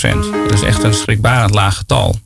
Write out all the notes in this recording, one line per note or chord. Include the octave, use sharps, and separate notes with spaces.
G#3
D#4 G#4
G#3
D#4 G#4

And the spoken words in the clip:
Dat is echt een schrikbarend laag getal.